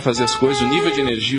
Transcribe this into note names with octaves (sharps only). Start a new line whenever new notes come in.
A4
G#4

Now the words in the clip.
fazer as coisas, o nível de energia,